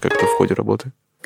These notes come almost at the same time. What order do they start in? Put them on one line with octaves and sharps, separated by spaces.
G#4 C#5 A#4 A#5